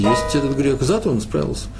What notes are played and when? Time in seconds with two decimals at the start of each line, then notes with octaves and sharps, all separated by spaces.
0.04 A#4 B4 D#5 F5 G#5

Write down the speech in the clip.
есть этот грех, завтра он справился.